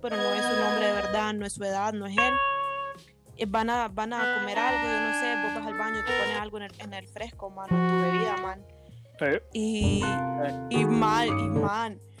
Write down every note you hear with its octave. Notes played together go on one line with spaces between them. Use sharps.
B3 D#5 G#6
C#5
B3 B4
D4 A#5
G#5
A4
B3 A#4
F3 F#4
E1 G2
C3 F4 A4 A#4 C6 F#6
D#3 B3 F#4 G#4 A4
G2 C#4 D6 D#6 C#7
D3 A#3 A4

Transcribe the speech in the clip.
pero no es su nombre de verdad, no es su edad, no es él. Eh, Van a, van a comer algo, yo no sé, vos vas al baño, te pones algo en el, en el fresco, mano, en tu bebida, man. Y, y mal, y man,